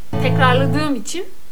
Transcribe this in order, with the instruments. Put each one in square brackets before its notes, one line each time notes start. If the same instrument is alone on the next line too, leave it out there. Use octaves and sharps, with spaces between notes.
[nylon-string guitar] A2 C#3 E3 A4